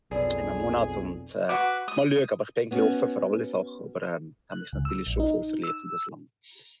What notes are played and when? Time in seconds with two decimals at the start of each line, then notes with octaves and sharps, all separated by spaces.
0.12 B1 F2 G#4 D5
1.49 F#4 B4 D6
1.88 D#6
2.71 B3 C#4 F#4
4.52 F#6
4.73 C#2
4.85 E6
5.07 A#1
5.20 D#4
5.64 E6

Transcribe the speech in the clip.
in einem Monat und äh, mal schauen. Aber ich bin eigentlich offen für alle Sachen, aber ähm, habe mich natürlich schon voll verliebt in das Land.